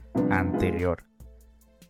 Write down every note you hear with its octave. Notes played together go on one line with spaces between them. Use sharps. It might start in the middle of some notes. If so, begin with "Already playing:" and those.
C2 C3 F3 B3 D4
G#2 G#3 B3 F4 B4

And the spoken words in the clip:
anterior.